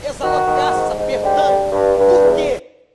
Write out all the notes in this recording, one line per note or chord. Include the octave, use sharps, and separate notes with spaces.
D#3 F#4
D#3
G#2
G#2
D3 G4
G2
G2
G2
E2